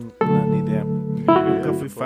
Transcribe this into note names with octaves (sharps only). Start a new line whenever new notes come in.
D3 F#3 A3 A4
E4
F#4